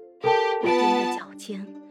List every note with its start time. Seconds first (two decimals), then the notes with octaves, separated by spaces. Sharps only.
0.24 G4 A4 A#4 A5
0.64 B3 F4 A5 D7